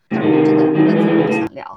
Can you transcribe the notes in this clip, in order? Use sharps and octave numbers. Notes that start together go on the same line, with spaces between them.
A2 C#3
C3 D#3
C3 D#3
D#3 F#3
E3 G#3
E3 G#3
E3 G#3
C#3 E3
A2